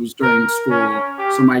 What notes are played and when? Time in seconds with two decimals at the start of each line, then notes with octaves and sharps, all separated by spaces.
0.23 A#4
0.70 C#4
1.18 G4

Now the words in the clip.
was during school. So my